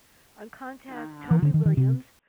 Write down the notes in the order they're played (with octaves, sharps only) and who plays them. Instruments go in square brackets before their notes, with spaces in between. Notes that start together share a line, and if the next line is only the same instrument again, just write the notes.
[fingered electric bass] E3
D3
D#3
D#3
C3